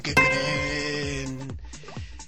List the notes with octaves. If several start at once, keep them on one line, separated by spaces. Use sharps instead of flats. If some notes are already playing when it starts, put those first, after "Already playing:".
C5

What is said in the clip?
¿Qué creen?